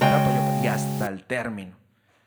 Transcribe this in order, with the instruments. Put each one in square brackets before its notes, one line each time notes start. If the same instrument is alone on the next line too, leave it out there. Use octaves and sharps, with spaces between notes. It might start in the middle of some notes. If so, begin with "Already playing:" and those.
[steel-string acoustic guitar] C#3 G#3 F#4 G5